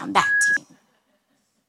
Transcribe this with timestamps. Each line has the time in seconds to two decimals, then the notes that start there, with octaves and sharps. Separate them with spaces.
0.19 G#6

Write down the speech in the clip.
on that team.